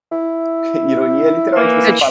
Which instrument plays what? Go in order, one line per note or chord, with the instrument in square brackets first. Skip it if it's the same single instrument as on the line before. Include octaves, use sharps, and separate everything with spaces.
[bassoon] E4
[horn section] E3 A#3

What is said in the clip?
Ironia é literalmente você é falar...